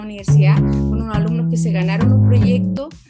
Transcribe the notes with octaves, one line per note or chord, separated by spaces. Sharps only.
D3 D#3
C#2
E3
G#1 G#2
G#2 F#3